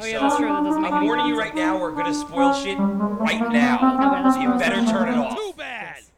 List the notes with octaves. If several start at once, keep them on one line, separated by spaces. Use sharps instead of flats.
C#4
D4
D4
D#4
D4
D4
D#4
D4
C#4
G3
G#3
A3
A#3
B3
C4
C4
C#4
C4
B3
A#3
A3
A#3
B3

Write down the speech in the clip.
Oh, yeah, that's true. That doesn't make I'm warning you right now. We're gonna spoil shit right now. Okay, let's so you better turn it off. Too bad.